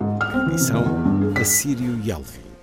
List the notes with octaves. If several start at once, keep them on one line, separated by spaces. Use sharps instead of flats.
G#2
F6
C4
E3
C3
F1
E2
G2
G#4
B6